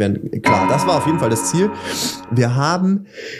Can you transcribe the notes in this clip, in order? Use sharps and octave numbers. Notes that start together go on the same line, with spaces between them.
F#2 B5 C7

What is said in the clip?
wären. Klar, das war auf jeden Fall das Ziel. Wir haben